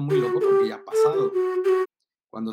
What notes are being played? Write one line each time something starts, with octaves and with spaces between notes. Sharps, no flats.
G4
F#4
A4
G4
A4
G4
F#4
G4
F#4